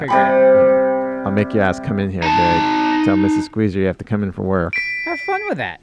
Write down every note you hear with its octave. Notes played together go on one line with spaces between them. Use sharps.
C3 G3 B5
D#4 A5
B6 D7